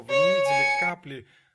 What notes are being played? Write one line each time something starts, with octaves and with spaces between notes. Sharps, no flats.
C#5
G#5 C#7